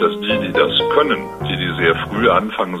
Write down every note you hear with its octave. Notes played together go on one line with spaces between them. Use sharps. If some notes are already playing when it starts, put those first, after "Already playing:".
Already playing: G#3
A1 C5
B4
A1
A#4
G3
D2
E1
E1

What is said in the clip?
dass die, die das können, die, die sehr früh anfangen,